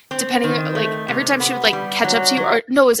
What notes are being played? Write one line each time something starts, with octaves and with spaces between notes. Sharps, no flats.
C4
D#3
A3
C3
B3
G3
F#3
F#3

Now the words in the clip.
depending, like, every time she would like catch up to you, or no, it was